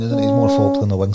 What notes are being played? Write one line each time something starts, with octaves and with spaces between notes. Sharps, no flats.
C#4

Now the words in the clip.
isn't he? He's more forward playing the wing.